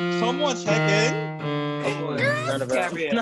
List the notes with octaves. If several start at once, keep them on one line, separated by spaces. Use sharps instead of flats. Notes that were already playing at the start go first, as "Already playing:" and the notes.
Already playing: F3
D#3
D3
B2